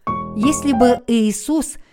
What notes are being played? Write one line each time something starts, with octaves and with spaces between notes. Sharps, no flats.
E1 C#6
E1 C#6
G5
F5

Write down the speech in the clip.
Если бы Иисус